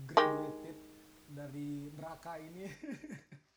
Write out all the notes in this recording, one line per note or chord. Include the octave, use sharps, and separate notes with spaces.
D#3 G#3 G4